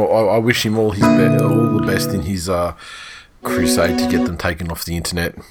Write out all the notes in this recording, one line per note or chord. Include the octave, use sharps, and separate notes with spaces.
A#2 D3 E4 B4 D#6
B3 F#4 C#5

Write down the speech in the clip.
all- I, I wish him all his be- all the best in his uh, crusade to get them taken off the internet.